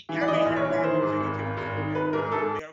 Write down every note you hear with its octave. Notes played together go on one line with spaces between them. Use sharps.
E3
D5
E3 D#5
A#1
C#5
E3
D#3 C5
G#2
G#1
G#1
G#1
D#3
D#3 B4
G#2 A#4
G#2 A4